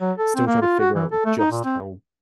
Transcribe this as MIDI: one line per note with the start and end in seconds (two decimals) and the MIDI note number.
0.01 0.12 54
0.18 0.34 69
0.36 0.46 60
0.47 0.60 58
0.62 0.76 65
0.80 0.90 66
0.95 1.05 52
1.12 1.21 69
1.25 1.34 57
1.39 1.50 63
1.52 1.64 46
1.64 1.77 60